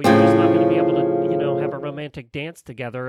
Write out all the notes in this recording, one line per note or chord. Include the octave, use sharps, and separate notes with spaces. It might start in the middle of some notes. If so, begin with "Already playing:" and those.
A2 C#3 F3 C4